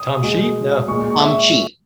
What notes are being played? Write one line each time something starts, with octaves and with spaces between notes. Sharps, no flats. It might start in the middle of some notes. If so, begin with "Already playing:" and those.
Already playing: D#6
B2 G#3
A#2 G#3 C#6
E5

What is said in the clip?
Tom Chi? No. Tom Chi.